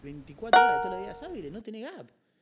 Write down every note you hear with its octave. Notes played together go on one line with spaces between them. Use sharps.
A#4 F#5